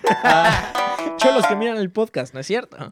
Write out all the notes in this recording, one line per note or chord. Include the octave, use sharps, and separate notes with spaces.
B2 A5
A3
B2
G3 B3
E3
A3
D3 F5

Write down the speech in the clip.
Ah, Cholos que miran el podcast, ¿no es cierto?